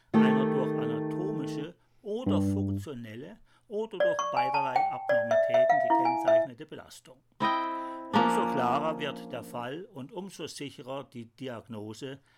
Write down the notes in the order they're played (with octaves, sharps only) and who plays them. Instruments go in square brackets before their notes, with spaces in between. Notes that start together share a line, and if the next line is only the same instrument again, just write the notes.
[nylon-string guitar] D#3 A3 G4 A4
[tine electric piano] G2
[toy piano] D5
C#6
G#5
A5
G5
D5
E5
E5
F5
E4
G#5
E5
[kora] C4 E4 D#5 G5
F3 A#3 C#4 D4